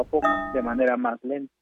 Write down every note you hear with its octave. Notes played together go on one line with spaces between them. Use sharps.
D4 E4 E5 D#6